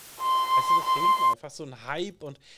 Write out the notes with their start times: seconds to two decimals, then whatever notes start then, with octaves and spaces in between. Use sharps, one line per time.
0.21 C6
0.85 C6